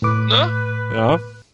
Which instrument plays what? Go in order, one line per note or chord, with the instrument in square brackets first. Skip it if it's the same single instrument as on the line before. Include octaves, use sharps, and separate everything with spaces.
[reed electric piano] A2 D6 [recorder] B4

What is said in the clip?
ne? Ja.